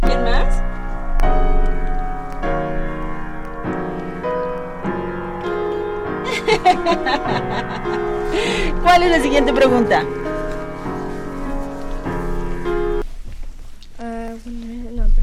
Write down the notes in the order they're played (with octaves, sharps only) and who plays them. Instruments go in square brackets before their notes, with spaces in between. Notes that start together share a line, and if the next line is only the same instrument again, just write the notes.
[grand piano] B1 B2 F#3 C#5 F5
F2 C#3 F#3 D#5 F#5
D#2 D#3 F#3 C#5 F5
F2 D#3 F#3
B4 D#5
F#1 F#2 F3
F4 G#4
D#2 D#3 F#3
F#4
F4
D#4 F#4
C#2 B2 F#3
F4 G#4
F#1 F#2 F3
F#4 A#4
G#4 B4
F#4 A#4
F4 G#4
F2 C#3 F3
D#4
D#2 C#3 F#3
C#4
F2 C#3 F3
F4 G#4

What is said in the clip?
¿Quién más? Cri, cri. ¿Cuál es la siguiente pregunta? Eh, ah,